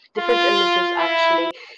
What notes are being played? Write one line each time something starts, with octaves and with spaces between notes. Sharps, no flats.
F4
E4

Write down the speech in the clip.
different illnesses. Actually,